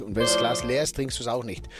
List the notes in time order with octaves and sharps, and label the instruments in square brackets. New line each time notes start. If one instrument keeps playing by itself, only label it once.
[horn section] A2 F3 C5 D5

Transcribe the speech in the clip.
Und wenn das Glas leer ist, trinkst du es auch nicht.